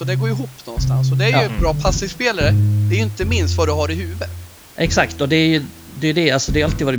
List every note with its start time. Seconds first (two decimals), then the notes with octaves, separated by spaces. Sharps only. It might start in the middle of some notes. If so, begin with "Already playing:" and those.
Already playing: C3
0.77 C3
1.58 D3
1.86 E3
2.41 G#2
3.22 F2
4.85 E2
6.48 F2
6.68 E3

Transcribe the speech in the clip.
och det går ihop någonstans. Och det är ju Ja. en bra passningsspelare, det är ju inte minst vad du har i huvudet. Exakt, och det är ju det, är det, alltså det har alltid varit